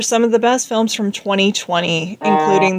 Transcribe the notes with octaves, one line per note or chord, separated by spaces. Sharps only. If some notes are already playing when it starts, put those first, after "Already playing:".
D#3